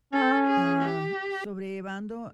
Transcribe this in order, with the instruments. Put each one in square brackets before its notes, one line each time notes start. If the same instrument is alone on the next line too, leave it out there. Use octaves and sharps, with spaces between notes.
[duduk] C#4 [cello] A4
[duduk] C4
C#4
[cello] G#4
G4